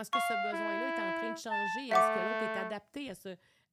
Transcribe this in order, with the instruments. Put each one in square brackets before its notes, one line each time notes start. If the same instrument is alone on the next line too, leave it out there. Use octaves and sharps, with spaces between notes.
[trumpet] F5 [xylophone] C#6
[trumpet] E4
A5
[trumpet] A3 [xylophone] E5 F#5 D6